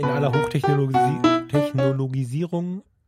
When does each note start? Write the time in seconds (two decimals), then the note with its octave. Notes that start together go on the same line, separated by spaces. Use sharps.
0.03 B2 B4
0.33 A#4
0.64 G4
0.94 B2 F#4
1.24 E4
1.54 D4
1.78 C#4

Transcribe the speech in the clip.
in aller Hochtechnologisierung,